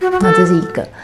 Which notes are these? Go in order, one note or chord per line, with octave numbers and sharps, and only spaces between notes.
F#4
F#4
A4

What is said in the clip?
那这是一个。